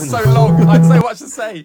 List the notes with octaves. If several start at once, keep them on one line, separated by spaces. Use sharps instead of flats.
C3
D3
E3